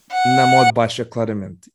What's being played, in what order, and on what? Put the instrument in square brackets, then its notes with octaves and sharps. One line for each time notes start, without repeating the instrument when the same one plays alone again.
[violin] F#5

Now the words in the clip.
na modo baixa, claramente.